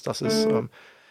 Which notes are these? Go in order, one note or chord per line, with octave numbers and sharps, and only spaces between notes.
D3 A3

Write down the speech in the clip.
Das ist, ähm,